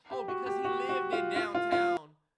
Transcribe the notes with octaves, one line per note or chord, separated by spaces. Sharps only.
G4
F#4
G4
F#4
F#4
F4
F4
F4
F4